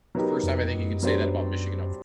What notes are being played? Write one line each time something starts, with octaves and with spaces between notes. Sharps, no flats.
F#3 B3 D#4 G4 A#4
F2
F#2
F#3 B3 D4 G4 C5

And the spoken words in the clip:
It's the first time I think you can say that about Michigan.